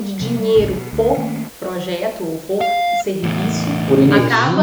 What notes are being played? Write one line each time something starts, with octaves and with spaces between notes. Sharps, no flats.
C3 F3
G3
G#1 C#2 A2 C#3
B2
D2
D#3 A3 A#3 C#4
F5
E2 A2